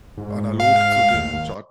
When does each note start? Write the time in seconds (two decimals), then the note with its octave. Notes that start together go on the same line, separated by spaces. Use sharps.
0.17 G#2
0.60 F5
1.14 D#2